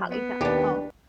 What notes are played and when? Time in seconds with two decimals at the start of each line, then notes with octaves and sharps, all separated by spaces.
0.10 B3
0.41 D#2 D4 G4 B4